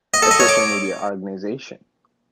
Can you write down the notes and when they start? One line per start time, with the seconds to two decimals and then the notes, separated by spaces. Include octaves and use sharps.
0.14 D#5
0.22 A4
0.31 D#5
0.40 C#5
0.48 D6